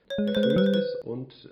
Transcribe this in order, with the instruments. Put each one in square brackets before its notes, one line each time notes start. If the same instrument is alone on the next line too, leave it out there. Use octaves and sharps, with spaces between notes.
[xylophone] C#5
[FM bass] G#3
[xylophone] B4
[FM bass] G#3 [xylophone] C5
[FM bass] A3 [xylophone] B4
[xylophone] C5
[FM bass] F#3 [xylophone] B4
[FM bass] G3 [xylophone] C5
[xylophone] B4